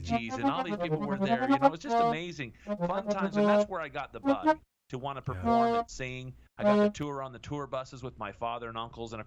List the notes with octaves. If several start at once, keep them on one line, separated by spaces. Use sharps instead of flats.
A#3
C4
C#4
C4
G#3
F3
D#3
G#3
G3
G3
A#3
C4
C#4
C#4
A#3
G#3
F3
G3
G#3
G3
G#3
C#4
D#4
A#3
G#3